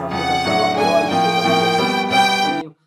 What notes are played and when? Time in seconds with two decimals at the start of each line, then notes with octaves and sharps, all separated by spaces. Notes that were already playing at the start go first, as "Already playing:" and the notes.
Already playing: F2 C#3 F3
0.11 F2 C#3 F3 F#5
0.45 A2 F#3 A3 D4
0.78 A2 F#3 A3 D4 G#5
1.10 A2 F3 A#3 G5
1.44 A2 F3 A#3
1.77 B2 G3 B3
2.10 B2 G3 B3 G5
2.46 D3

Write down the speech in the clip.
a toda aquela lógica de avaliação de desempenho.